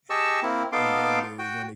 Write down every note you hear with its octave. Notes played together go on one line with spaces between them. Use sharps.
G4 G#4 D#5 A5 C#6 E6
A#3 C4 E4
B3 D#4 A4 F5 C6 D6
F#4 G5